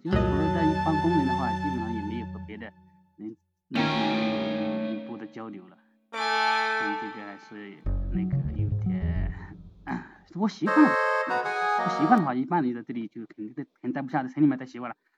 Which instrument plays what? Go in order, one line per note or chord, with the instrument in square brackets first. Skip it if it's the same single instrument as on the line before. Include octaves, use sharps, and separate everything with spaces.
[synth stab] C2 A#2 D#5 [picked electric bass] F2 D#3 [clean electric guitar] F#3 [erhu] A5
[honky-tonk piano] D#3 A#3 D#4 [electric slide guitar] A3 G5 A#5 [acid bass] C#4
[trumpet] A3 [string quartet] G#5 D6
[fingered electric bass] F#1
F#3
C#3
D2
G#2
G#2
F#3
E2
F#1
[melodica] A4 C5 C#5 D#5
F#4 B4 A#5
G#4 F#5 G#5 D#6
F#3 A#3 D#5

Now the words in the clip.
就是除了在一帮工人的话，基本上也没有和别的人能有有有多的交流了。所以这个还是那个有点，我习惯了还好，不习惯的话，一般人在这里就肯定在肯定待不下，在城里面待习惯了，